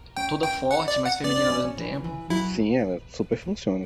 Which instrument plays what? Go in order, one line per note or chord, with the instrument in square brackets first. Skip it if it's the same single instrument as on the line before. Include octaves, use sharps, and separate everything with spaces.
[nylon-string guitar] C#4 [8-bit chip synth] G5
[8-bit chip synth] G5
F#5
D5
F#5
[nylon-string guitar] B3 [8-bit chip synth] D5
[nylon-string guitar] D4
C#4
C#4
E3
E3
[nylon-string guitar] F#3 [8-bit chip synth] E4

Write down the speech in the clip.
Toda forte, mas feminina ao mesmo tempo. Sim, ela super funciona.